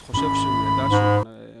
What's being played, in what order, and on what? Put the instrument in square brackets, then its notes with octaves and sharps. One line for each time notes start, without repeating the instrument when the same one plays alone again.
[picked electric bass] G#1 C#4 [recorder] B5
[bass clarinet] G#2